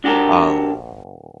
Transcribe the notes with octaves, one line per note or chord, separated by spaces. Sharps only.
D4 F#4 G4 A4 A#4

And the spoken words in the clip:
あの、